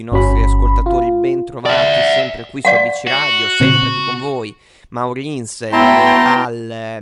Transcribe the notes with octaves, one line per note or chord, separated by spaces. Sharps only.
G1 C#4 F#4 B5
F4
D5 E5
D5 F5 F#5
F#4
A#2 C#3 C4
B3 E4 F#4 C#5 G5 A5 A#5 C6